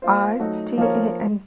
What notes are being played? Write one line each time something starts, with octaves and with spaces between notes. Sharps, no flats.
A#3 F4 C5
F#3 A3 D#4 F#4
F3 A#3 F4 A#4 C#5